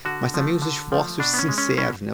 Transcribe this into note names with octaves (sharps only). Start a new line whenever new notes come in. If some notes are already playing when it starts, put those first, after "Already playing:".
D3 F#4
F3 A3
D3
F3 A3
B2 D4
B3
C#4
G#3
C#4
B2 C#4